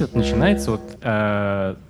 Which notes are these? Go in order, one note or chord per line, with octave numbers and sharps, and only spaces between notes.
C#2